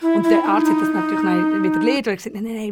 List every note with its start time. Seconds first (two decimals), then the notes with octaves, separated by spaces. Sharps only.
0.02 E4
0.24 E4
0.44 D#4
0.64 D#4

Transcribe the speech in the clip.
Und der Arzt hat das natürlich dann widerlegt, weil er gesagt hat, nein, nein, wir